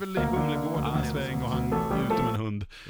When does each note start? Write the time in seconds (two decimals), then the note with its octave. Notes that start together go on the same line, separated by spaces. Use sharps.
0.17 D2 A#3 A#4
0.36 D3
0.55 D3
0.75 D2
0.94 D2
1.13 D2
1.33 D2
1.52 D2
1.72 A1 A3 A4
1.91 A1 G3 G4
2.10 F3 A3 A4